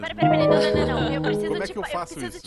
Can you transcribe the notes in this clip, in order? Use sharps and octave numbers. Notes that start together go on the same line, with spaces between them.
D#3 F5
D#5
D5
G#3 B4 D#5
D#2
D#3
G#3